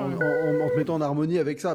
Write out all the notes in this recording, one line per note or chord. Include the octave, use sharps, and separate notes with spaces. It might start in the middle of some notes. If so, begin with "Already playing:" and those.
B4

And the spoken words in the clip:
en, ouais. en- en te mettant en harmonie avec ça.